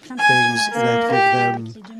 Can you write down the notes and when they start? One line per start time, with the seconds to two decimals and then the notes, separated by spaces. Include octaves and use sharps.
0.18 G#5
0.72 A#3
1.11 G4